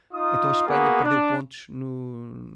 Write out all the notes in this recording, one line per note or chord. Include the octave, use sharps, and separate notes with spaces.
D#4 F4 D#6
A#3 B3 F#4 G#4
D4